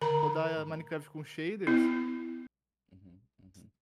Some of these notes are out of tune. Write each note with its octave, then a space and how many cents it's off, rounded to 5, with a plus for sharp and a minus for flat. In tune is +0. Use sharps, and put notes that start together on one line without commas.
D3 +10 A#5 +0
B3 +40 E4 +0